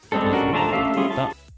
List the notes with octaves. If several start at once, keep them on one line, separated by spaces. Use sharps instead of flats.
G3 G#3 C4 D4 A4
C#4 D4 F#4 A#4
F3 A3 D4 A5 A#5
A3 C#4 G4 E5 F5
G3 C#4 F4 G#4
A5